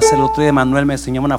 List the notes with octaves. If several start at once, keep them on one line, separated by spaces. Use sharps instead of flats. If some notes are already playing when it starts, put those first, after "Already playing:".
A4 A5